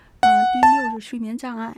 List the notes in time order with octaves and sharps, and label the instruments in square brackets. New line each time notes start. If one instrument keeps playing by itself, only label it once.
[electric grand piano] F#5
A5